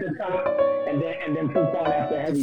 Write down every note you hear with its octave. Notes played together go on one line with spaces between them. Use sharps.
C#5
D5
C#5
C#5 E5
D5 F#5